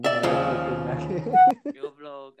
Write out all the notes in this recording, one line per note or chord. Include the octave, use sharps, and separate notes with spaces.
D5 E5
D#2 C#3 F3
F#5